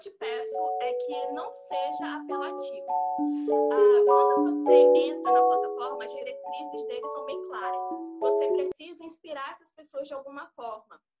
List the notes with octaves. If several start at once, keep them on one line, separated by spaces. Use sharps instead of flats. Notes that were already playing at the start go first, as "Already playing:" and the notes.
A4
C#5 F#5
B4
F#5 A5
C#5
F#5 A5
D4
F#4 C#5 G#5 D6
C#5
F#5 A5
D4
A4 D5 G#5
G#4
C#5 F#5 B5 D6
D4
F#4 B4 D5 G#5
E4
B4 F#5 C#6
G#4
D5 A5
C#5
F#5 A5
A4
D5 A5 C#6
F#4
C#5 F#5 B5 D6
E4
G#4 C#5 E5 A5
F#4